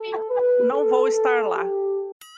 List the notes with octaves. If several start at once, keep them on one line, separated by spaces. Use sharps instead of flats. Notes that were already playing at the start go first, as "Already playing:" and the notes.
Already playing: A4
B4
A4
A4
G4